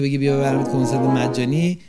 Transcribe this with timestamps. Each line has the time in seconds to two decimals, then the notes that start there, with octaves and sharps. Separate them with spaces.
0.24 G#3 B3
0.38 A#3 C#4
0.44 A#2
0.50 B3 D#4
0.64 A#2 C#4
0.76 D#4
0.83 G#3
0.88 A#3 C#4
1.03 G#3 C#4 E4
1.16 B3 D#4
1.22 A#2
1.42 A#2